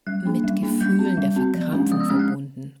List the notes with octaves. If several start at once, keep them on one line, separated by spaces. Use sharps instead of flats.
G3 F#6
A#3 D4
G3
A#3 D4
G3 G6
C4
G3
C4
F3
G#3 C#4
F3 D#6
E6
G#3 C#4 F6
F#6